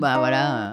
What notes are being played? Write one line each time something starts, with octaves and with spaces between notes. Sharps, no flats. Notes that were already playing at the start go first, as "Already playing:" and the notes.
D#4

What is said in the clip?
bah voilà.